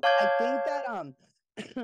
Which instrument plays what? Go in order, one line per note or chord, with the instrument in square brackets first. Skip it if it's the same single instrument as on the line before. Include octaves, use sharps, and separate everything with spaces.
[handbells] C#5 F5 A5 D6 G6 G#6